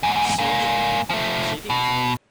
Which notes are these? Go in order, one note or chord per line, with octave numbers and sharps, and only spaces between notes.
E2 G#2
G#2 A#3
F3 A3
B2